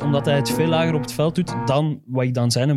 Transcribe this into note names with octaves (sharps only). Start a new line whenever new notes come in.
A#2 A#3
A#2 A#3
A#2 A#3
B2 B3
A#2 A#3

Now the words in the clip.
omdat hij het veel lager op het veld doet dan wat ik dan zijn, een